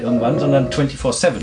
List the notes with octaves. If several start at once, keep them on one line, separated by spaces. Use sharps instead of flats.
D#5
A#2 F#3 C4 C#5
C#5
D#5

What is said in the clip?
irgendwann, sondern 24-7.